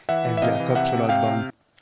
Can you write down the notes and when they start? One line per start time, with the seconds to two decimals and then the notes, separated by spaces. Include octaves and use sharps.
0.09 E3 E5 F#5
0.27 E3
0.37 E5
0.42 C3 D#5 F5
0.60 E3
0.75 C3 E5 F#5
0.93 C3
1.09 C3 F5 G5
1.26 C3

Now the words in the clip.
Ezzel kapcsolatban